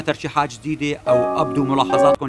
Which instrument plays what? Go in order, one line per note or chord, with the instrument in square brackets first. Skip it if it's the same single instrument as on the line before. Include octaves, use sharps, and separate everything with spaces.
[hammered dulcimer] F#2 G#5 D6 [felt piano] D#5
[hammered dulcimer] C4 D5 [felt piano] C#5 G5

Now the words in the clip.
ترشيحات جديدة أو أبدوا ملاحظاتكم